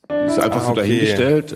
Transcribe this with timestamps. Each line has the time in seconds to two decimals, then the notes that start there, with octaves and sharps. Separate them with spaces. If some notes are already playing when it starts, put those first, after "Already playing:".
0.10 D4
0.28 E4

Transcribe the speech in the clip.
ist einfach ah, so dahingestellt.